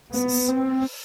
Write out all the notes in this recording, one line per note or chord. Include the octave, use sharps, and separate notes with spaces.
B3
C4